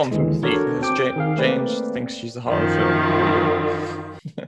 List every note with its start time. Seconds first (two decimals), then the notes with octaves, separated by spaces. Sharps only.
0.11 D#2 D3 E3 G#3
0.43 D4 F#4 A4 A#4 C#5 D5
0.81 C4 G5 D6
1.16 D#3 G#4 F5
1.37 A3 A#3 C4 B4 D5
2.47 F#2 D#3 F3